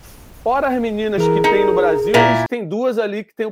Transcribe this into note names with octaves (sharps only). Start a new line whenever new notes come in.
E3 G#4 A#4
D#4 A#4
A#2 E4 A#5